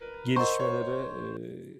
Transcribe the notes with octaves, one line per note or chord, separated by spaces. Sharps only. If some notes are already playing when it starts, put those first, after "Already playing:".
Already playing: A#4 B4
A#4 C5 D#5 F#5 A#5 C#6
C#5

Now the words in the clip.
gelişmelere, e,